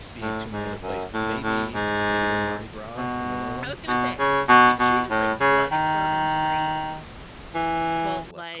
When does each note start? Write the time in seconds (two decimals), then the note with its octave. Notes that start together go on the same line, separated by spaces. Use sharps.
0.22 A2
0.52 G#2
0.82 F#2
1.14 A2
1.44 A2
1.75 G#2
2.96 B2
3.88 B2
4.19 C#3
4.49 B2
4.80 B2
5.10 A2
5.41 C#3
5.72 D#3
7.55 E3